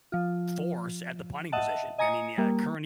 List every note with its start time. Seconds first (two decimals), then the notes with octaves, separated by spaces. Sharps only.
0.12 F3 F4
1.52 D#5 E5 F#5 A5
1.98 D#5 G#5 A#5 D#6 C#7
2.38 G3 A#3